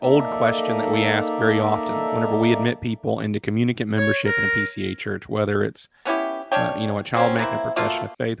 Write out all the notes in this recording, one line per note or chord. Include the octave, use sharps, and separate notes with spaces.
A#3 D#4 A4 D5 E5 A#5
C#5
A#4
B3 C#4 E4 G4
C#4 D4 C#5 G5
F#3 C4 C#4
E3 A#3 C4 E4
B2 A3 A#3 F4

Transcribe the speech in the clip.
old question that we ask very often whenever we admit people into communicant membership in a PCA church, whether it's, uh, you know, a child making a profession of faith,